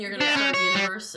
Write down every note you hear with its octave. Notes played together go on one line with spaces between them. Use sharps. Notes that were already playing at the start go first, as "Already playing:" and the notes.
D4
C#4
C#5
G3